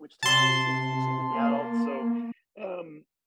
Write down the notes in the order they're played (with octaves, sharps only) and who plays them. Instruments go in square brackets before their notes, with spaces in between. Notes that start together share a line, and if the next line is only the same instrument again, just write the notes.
[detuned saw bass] C3 [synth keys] A5 C6
[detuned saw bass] A#3